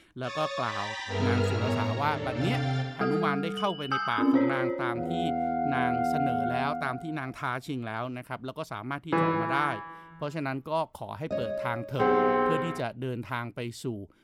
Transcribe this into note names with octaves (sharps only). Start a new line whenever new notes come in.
C#5 C#6 D#6 A6
G5 A#5 B5 A6 B6
G2 B3 G#4 A#4 E5 F6
A2 C#5 A#5
D#2 D4 A4
C3 F5 G5 A6
G3 A4 D#6 F6
F#7
G#5 D#6 E6 G6
C4 C#4 F4
F4 C5 C#5
E2 F5 F#5
E3
C#5 D#5
B1 C4 G4 G#4 C5 F#5